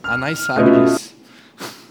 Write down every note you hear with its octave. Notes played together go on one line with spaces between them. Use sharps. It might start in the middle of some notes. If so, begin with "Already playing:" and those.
F6
B2 A3 C#4 F4 D#5